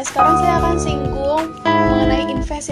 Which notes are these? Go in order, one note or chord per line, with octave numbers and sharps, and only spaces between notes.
D2 F#5 D#6
G#2 E4 B5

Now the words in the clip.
sekarang saya akan singgung mengenai invest